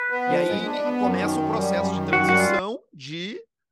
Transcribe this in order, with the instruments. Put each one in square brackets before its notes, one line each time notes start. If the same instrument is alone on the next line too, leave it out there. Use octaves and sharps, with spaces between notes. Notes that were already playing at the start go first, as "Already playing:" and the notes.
Already playing: [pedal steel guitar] B4
[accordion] B3
F3
G#3
D4
B3
F#2
D#3
F#2
G3
F#2
D#3
[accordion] F#2 [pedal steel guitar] F#4
[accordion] G3 [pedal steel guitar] F#4
[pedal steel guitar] F4